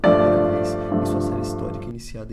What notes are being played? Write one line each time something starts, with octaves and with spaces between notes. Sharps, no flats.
G2 F3 A3 D5
G2 F3 A3